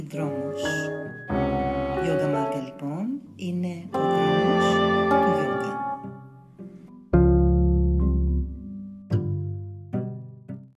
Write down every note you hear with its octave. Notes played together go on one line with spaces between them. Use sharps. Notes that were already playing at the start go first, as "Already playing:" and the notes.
C#4 G#4 D5
D#3 G#6
C#2 C3 C#4 F#5
F#4 C#5
A4 E5
F2 A3 C4 G4 D5
C#4
C#2 F3